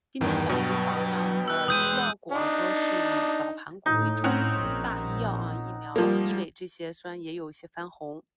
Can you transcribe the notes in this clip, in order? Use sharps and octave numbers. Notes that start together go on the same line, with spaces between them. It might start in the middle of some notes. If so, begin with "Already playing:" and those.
E2 G2 D#3 B4 G5
G2 B2 F#3 C#5
E6 F#6
E2 G#3 D#6 G6 D#7
D4 D#4
A2 D#4
C4 C#4 F#5
A#1
F3 G3 A#3